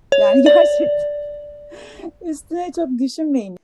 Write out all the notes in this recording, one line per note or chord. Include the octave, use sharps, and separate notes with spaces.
C#5
D5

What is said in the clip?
Yani gerçekten üstüne çok düşünmeyin.